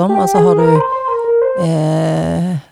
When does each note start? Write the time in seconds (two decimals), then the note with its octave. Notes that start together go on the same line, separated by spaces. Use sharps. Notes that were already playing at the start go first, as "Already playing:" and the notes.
0.09 G4
0.34 G#4
0.58 A#4
0.75 C5
0.92 C5
1.08 A#4
1.24 A#4
1.41 C5